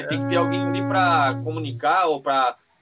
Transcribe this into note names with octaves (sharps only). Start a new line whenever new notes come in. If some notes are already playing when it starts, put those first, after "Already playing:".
A#2 C#4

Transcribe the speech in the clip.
É. Tem que ter alguém ali para comunicar ou para